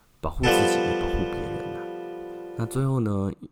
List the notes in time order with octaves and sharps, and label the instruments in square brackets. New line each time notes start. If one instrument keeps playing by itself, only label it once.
[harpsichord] F3 G3 B3 A4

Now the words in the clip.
保护自己也保护别人呐。那最后呢，